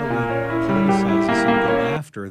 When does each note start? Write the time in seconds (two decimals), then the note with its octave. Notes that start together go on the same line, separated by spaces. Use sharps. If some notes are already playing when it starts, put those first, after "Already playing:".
Already playing: A#3
0.10 A#2
0.30 C#4
0.50 E4
0.69 G3
0.89 G4
1.08 E4
1.29 A#3
1.48 A#3
1.68 C#4